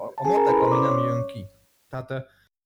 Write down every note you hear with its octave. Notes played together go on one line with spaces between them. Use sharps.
A5
C#4 G#4 G#5
A#4 A#5
E4 A4 B4 B5
C5 C6
C#4 D5 D6
C#5 C#6